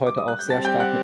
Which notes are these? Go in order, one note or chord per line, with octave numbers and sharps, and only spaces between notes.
D6
D#6
F#6
G6
G3 C4 G4 A5 A6
G5 G6
F#5 F#6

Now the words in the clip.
heute auch sehr stark mit